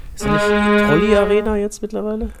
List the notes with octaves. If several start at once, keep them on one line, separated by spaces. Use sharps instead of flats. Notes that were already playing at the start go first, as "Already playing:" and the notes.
G#3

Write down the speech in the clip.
Ist da nicht Trolli Arena jetzt mittlerweile?